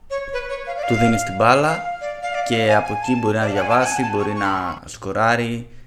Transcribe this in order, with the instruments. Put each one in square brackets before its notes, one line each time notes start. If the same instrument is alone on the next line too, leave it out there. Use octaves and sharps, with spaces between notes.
[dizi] C#5
B4
C#5
F5
D5
F5
F5
D5
F5
D5
F5
G#5
G#5
A5
D5
F5
F#5
G#5
A5
F#5
G#5
A5
C#6
C#6
B5
C#6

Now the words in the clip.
του δίνεις την μπάλα και από εκεί μπορεί να διαβάσει, μπορεί να σκοράρει